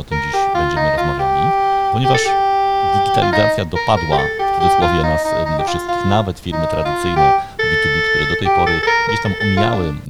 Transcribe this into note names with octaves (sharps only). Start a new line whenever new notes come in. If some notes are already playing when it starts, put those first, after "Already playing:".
A#4
G4
F4
D#4
F4
G4
G4
A4
G4
F4
D#4
A#4
A#4
G4
A4
G4
G4
F4
D#4
D#4
D#4
G4
F4
F4
D#4
F4
G4
A4
G4
A4
A4
A#4
A#4
A4
A4
F4
D4